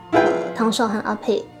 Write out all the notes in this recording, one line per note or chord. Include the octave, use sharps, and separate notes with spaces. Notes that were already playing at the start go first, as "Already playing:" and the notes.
E4 F4 G#4 B4 G5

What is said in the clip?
呃汤少和阿佩